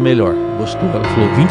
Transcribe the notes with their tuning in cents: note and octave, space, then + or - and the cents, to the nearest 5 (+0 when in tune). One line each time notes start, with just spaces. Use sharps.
F4 -30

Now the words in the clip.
melhor. Gostou? Ela falou: 20